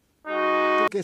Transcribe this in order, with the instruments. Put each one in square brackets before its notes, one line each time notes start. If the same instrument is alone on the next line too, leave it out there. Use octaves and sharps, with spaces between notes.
[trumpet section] G#3 D#4 F#4